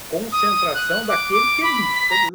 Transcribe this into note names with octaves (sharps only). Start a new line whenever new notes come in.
D#6
F#6
D6
D6
B5
B6
A#5